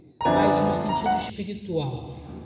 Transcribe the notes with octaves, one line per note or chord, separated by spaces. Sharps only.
A#5
F#2 D3 F3 B3 D4 G#5
A#5
F#5